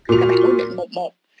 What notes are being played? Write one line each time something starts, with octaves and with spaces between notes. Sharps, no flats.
A#2 F#4 F7